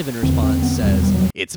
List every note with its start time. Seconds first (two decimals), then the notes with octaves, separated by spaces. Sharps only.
0.23 E2 D3 C4
0.43 C4
0.62 B3
0.82 E2 B2 G3
1.03 G3
1.14 F#3